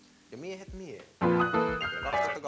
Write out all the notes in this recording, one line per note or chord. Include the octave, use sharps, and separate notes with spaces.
A#1 F2 A#2 F3 F4 B4
D#6 F#6
E3 A#3 A4 B4
F6 G6 C7 F7
D5 G#5 B6